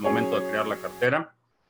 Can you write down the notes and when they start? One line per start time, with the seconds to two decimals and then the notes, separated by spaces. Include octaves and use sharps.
0.05 F#3 C#4 G#4 C#5